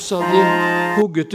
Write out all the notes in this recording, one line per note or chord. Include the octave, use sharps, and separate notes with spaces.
F3 G#3 D#4 F4 A5 A#5